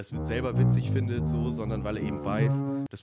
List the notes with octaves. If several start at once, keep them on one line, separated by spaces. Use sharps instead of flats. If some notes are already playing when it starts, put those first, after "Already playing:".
D#2
B1
G#1
D#2
C2
D2
C#3